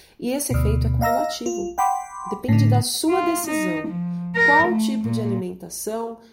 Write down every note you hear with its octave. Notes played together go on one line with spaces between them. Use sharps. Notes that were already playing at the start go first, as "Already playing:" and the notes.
D2 B2
D#5 F5 A#5 E6 A#6
F4
F#5 G5 B5 C6 D6
A2 D3
F4
D#4
F3
A#4
A3
A#2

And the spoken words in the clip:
e esse efeito é cumulativo. Depende da sua decisão qual tipo de alimentação,